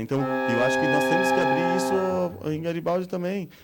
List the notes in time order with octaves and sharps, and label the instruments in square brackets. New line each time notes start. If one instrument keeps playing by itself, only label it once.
[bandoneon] C3 C4 [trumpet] G#5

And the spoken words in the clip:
Então, eu acho que nós temos que abrir isso em Garibaldi também.